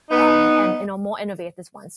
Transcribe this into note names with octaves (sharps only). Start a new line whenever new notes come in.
B3 D#4